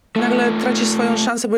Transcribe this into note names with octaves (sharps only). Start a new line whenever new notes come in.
A3 F4